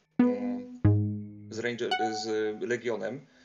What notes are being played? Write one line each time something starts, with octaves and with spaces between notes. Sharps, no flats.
B3
G#2
F#5